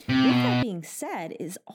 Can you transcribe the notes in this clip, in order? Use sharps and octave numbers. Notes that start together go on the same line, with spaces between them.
C3
B2